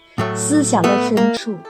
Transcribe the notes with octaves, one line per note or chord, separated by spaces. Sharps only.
A2 F#3 A3
A3 B3
A#3